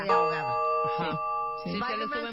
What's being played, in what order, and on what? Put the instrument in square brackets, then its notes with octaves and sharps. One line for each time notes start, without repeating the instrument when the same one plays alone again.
[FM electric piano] A#4 D#5 G#5 [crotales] D6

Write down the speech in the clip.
estoy ahogada. Ajá. Sí. Sí, se le Spider-Man sube